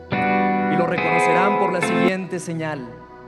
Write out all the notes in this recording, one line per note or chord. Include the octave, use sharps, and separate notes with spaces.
G3 B3 D4 F#4
B3 E4 G#4 C5
A3 C4 F4 A4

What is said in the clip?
Y lo reconocerán por la siguiente señal.